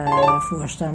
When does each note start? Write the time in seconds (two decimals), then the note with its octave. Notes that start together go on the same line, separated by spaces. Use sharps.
0.07 A5
0.12 C6
0.17 C#5
0.23 A5
0.28 D6